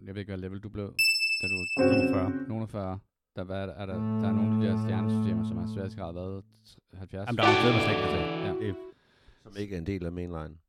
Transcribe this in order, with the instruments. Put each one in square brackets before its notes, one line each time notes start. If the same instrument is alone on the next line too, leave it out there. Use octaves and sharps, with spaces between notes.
[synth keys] E7
[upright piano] C#3 C4 F#4
[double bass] A2 A3
[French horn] D3 [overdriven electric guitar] E3 G4 [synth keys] E4 F#4 [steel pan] D5 F#5 A5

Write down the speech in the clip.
Jeg ved ikke, hvad level du blev, da du havde Nogle 40. Nogle af 40. Der, hvad er der, er der, der er nogle af de der stjernesystemer, som har sværhedsgrad været 70. Jamen, der er nogle steder, man slet 100 ikke kan tage sådan noget. Det, Som ikke er en del af mainline.